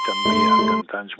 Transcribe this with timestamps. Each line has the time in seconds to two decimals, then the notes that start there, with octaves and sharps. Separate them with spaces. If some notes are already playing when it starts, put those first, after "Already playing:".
Already playing: C6
0.25 A3
0.59 A3